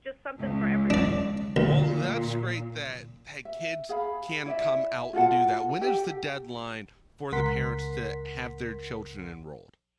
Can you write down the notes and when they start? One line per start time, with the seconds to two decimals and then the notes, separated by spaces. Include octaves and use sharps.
0.39 C#2
0.90 D4 D5
1.56 D2 A#2
3.45 E5
3.89 G#4 F5 B5
4.46 E4 D5 E5
5.13 F4 F#4 A4 F#5
5.81 G4 A4 G5
7.32 C#2 A#4 F#5 C6 B6